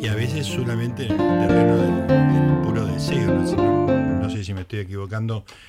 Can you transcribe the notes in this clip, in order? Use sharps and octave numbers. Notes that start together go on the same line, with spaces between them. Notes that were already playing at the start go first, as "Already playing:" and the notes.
Already playing: A3 D#4
G2
G2
F3
A3
G2
G2 D#4
D4 F4
F3
F3 A#3 D4
D#2
C4
A3
D3 C4
F3
D#2
A3
D3
F3
D#2 C4 D#4
A3 G4
D4 F4
D3
A3 C4
F2